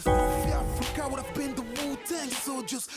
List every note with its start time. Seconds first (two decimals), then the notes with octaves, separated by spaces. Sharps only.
0.06 D#4 F#4 B4 C#5 G5 G#5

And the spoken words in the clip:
Mafia Africa would have been the Wu Tang soldiers.